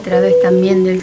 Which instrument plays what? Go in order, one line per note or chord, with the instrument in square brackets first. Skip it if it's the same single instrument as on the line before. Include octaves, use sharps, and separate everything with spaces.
[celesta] B4
B4
F#4
F#4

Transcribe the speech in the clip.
través también del